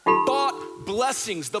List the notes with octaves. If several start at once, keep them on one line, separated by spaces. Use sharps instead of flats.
D#4 F4 G4 A4 B5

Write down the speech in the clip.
bought blessings, the